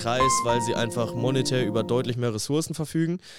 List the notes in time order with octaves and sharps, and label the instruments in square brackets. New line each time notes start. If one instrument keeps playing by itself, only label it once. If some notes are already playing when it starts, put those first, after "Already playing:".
Already playing: [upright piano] F3
A#3
[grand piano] C6
[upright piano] A#3
[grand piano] A#5
[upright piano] F3
F3
F3
D3
F3
F3
F3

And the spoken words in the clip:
Kreis, weil sie einfach monetär über deutlich mehr Ressourcen verfügen.